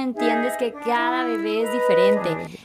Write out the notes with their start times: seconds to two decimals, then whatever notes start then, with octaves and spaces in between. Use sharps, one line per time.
0.15 D#4 G#4 E5
0.72 D4
0.95 E4 E6
1.59 B4 D#5 A#5
2.13 D4 G#4 D#5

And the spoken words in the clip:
entiende es que cada bebé es diferente,